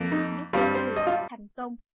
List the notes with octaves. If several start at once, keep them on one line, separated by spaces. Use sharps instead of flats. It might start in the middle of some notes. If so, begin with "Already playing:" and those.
Already playing: F2 A#3
D#4
G2 G3 C4 F4
C5
D#5
F4